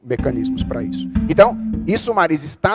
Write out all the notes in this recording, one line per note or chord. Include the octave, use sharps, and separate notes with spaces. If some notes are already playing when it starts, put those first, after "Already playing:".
C4
F#3 C4
A3
E4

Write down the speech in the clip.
mecanismos para isso. Então, isso, Marisa, está